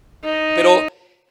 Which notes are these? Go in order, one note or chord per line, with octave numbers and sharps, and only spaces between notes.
D#4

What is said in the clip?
Pero